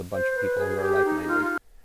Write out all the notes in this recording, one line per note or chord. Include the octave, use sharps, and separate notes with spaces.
C5
B4
G#4
G4
D#4
F4